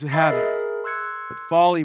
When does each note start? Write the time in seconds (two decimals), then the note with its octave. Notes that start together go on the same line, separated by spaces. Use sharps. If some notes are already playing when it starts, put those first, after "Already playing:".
0.11 D#5 E5 B5 E6 A6 C7
0.31 G#4 A#4
0.84 C6 E6 F#6 G#6 C#7